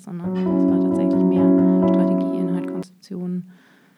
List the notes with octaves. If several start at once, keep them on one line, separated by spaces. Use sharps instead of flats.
F#3
C#4 E4
F#3
C#4 E4
F#3
C#4 E4
F#3
C#4 E4